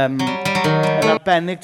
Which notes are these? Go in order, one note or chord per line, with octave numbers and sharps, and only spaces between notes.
F#3
G3
G3
F#3
D#3
G3
A3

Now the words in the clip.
um, yn arbennig